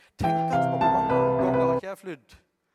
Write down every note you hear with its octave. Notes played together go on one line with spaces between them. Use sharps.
E3 G5
C3 F5
C2 A5
C3 B4
C3
B4